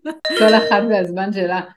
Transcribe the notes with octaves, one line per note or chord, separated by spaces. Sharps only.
D#5
A#4
D#5